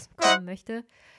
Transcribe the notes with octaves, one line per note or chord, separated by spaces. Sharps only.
E4 C5 D#5 F#5